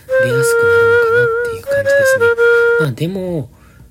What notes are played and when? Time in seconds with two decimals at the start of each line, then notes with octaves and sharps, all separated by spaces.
0.10 C5
0.27 C5
0.31 A#4
1.67 C#5
1.85 C#5
2.02 C5
2.20 A#4
2.37 A#4